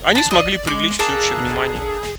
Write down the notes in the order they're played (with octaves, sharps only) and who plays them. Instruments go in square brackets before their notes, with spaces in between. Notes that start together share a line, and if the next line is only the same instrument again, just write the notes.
[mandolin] D4 A5
[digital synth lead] D5 [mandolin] D#5
[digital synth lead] G#3 [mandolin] D5
[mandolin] A#3 D4 A4 [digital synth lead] G#4